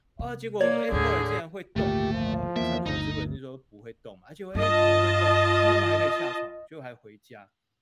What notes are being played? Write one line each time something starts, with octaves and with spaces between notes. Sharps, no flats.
C3
A#3 A#4 C#5 D5 G#6
D#2 A2 D3 G#4
G#1 D2 A#2 A3 G4
F3
E2 A#3 E5
G1 D2 D#4
G2 F4 D#5 A5